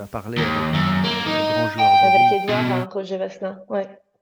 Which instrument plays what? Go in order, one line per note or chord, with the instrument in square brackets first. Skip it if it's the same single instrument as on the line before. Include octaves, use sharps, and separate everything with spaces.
[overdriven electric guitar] D#2
F#2
A#3
D#4
G5
B2